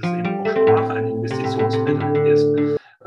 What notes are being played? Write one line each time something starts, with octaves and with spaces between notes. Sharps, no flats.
F3
G3
A3
C4
A2
A2
C3
A2
A2
C3
D3
A2
D3
D3